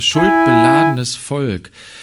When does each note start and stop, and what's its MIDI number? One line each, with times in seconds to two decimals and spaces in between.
0.16 0.89 64
0.16 0.89 80